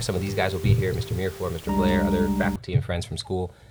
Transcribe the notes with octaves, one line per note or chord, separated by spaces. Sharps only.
D#3 G4
C2 G3 G#3 D4 A#5